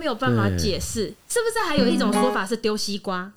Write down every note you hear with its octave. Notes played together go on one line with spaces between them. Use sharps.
G3 B3
G#3 G#4 C#6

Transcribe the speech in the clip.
没有办法解释，是不是还有一种说法是丢西瓜？